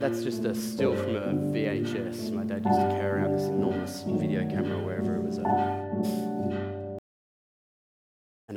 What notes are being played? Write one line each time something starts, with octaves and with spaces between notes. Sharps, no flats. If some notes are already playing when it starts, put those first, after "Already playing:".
Already playing: A#2
A3
G2 A4 C5
D3 G3
A#2
A3
G2 F#5 A5
D3 G3
F#2
D#3 F#3 A3
G2
F#3 A3
G2 F#5 A5
F#3 A3
G2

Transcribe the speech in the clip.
that's just a still from a VHS. My dad used to carry around this enormous video camera wherever it was a an